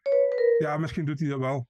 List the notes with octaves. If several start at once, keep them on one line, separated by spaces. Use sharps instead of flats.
C#5
B4
B4
A#4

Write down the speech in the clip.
Ja, misschien doet hij dat wel.